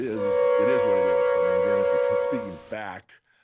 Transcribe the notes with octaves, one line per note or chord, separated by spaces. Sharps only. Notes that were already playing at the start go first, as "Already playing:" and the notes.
A#3 B4 C#5